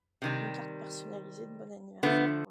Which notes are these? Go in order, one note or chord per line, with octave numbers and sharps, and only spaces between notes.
C3 D#3 G3
D3 F3 A3 B3